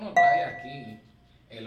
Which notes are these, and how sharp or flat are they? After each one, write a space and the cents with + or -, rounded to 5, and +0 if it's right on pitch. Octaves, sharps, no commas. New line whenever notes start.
F5 +5